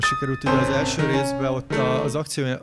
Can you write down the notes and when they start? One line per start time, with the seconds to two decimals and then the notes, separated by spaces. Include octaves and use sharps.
0.03 D#6 A6
0.46 G#1 C3 C#4 C5
0.99 D#3
1.13 C#4
1.70 D#3 A3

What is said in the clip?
sikerült. Ugye az első részben ott az akció,